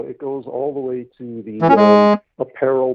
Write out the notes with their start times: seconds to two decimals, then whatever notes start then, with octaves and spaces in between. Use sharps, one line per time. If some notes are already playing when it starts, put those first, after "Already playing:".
1.61 E3
1.69 C#4
1.76 G#3